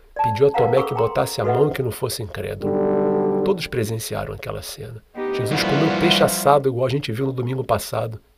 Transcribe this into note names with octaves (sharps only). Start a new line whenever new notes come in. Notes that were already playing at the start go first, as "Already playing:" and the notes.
D5 A5
A#4 B4 F5 F#5 A#5
G#4 A4 B5 C#6 E6
G5 A#5 C6
F#4 A4 B4 D#5 E5 F#5
B1 D3 G3
D2 B3 D#4 G4 D#5
G2 A#2 E3 F3 G3 B3 E4 F#4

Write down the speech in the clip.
pediu a Tomé que botasse a mão e que não fosse incrédulo. Todos presenciaram aquela cena. Jesus comeu peixe assado, igual a gente viu no domingo passado